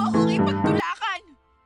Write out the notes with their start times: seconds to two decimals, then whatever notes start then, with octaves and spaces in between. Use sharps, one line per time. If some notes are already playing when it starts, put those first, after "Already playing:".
Already playing: A2 A3
0.14 E3 A3
0.39 G2
0.64 D#3 G#3